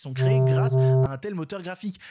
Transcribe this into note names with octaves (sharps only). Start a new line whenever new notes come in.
C3
C3